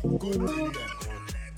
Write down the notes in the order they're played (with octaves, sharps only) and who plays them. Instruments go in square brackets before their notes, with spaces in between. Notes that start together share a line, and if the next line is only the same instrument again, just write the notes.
[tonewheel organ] C#3 F3 A#3
G3
F#3 A#3
D#4 D#6
C#6 F#6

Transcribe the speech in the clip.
Good thing then.